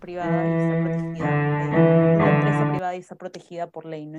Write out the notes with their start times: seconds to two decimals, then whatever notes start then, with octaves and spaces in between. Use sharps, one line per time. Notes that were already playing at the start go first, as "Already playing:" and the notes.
0.22 E3
1.21 D3
1.71 E3
2.20 D3